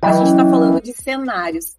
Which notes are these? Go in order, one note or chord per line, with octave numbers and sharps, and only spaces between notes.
E3 F#3 D#5 G5
C#4